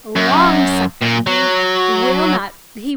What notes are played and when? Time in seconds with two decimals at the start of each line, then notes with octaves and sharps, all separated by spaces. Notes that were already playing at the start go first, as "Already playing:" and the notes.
0.16 F#2
1.02 A#2
1.27 F#3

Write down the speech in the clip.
long suffering. He will not, He